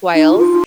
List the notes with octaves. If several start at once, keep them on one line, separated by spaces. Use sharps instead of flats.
D#4
F#4
F4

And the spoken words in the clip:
Wales